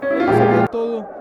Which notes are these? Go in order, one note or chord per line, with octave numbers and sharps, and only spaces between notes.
C#4
E4
F4
A#2 F3 G#3 G4
F4